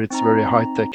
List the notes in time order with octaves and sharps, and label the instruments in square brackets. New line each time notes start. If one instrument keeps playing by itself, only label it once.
[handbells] C4 D#4 A#5